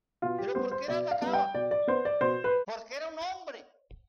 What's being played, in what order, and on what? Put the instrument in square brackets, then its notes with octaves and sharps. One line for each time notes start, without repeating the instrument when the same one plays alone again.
[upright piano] B2 F4
G4
G3 B3 C5
C5
B2 D5
F5
G3 B3
G5
B2 D5
D5
B3 C5
D5
B2 C5
B4